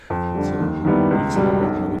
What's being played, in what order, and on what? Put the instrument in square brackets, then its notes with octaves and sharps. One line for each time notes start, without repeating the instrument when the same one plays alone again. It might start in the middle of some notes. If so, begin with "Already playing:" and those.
[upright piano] F2
D3 G3
D#2
D#3 G3 B3 E4
C#2
B2 G3
B1